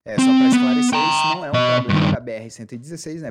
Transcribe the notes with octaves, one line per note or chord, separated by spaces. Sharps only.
C4
B3
G5 A#5
B2 D#5
G2 D#3